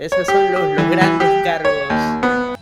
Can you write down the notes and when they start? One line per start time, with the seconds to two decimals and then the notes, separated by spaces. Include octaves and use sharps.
0.12 C#5
0.28 G4
0.56 G4
0.78 E3
1.01 E3
1.20 G4
1.65 C#5
1.90 D#2
2.23 B3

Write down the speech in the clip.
esos son los, los grandes cargos